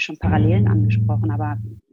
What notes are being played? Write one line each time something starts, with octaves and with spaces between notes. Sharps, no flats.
F2 A2 G3